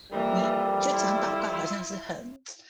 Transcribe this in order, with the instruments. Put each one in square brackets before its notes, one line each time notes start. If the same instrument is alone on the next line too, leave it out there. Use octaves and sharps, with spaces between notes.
[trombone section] F2 G3 [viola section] E3 A#3
[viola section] E4 F4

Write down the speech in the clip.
你。就讲祷告，好像是很